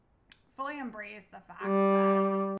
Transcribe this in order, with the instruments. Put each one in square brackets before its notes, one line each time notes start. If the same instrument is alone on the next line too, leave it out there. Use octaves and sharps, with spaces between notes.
[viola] G3